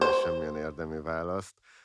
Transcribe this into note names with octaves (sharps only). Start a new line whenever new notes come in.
C5